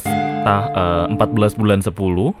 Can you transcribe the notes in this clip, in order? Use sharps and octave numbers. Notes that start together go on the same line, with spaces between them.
D3 G#3 D4 G#4 F5 F#5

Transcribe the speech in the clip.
ta eh, 14 bulan 10